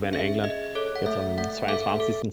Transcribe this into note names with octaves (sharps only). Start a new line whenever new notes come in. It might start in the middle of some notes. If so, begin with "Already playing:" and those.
Already playing: C#4
G#4 E5
G#4 D#5
A4 C#5
F#5
A3 E5
A3 F#5
A4 E5
A4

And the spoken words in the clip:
wenn England jetzt am 22.